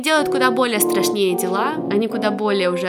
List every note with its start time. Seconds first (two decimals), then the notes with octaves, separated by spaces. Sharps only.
0.18 C3 E3 F#4
0.75 D3 F#3 A#3 D#4 F4
1.29 F#3 A3 A#3 G4
1.71 F#2 A#2 C#3 E3 F3
2.08 C#3 G#3 A3 B3
2.47 C4 G#4 C5